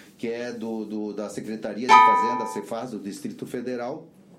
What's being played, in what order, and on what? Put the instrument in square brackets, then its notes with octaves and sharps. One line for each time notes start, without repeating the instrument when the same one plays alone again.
[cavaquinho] A4 G5 B5 D#6